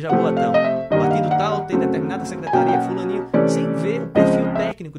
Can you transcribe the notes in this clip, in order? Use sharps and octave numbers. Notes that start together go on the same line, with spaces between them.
C3 F3 A3 C4 F#5
F5
D#5
E5
G2 D#3 G3 A#3 D#5
F#5
F5
F#5
F#5
F#2 C#3 F#3 A3 C4
G#5
B2 F#3 A#3 C#4 G5
G5
F#5
C3 E3 A3 C#4 D5
C#2 C#3 F3 G#3 C4 D#5
E5